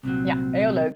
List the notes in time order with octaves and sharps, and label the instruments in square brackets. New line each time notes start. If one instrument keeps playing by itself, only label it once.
[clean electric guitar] C2 A#2 F#3 [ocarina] C4